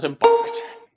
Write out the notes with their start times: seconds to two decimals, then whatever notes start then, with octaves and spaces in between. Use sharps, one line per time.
0.24 A#4